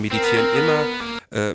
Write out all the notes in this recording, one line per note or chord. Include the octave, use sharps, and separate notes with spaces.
C4 A#4
B3
C4
B3
A#3